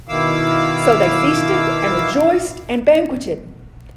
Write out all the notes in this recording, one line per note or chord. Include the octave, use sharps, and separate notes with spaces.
B2 D#3 E4 F5 D6 E6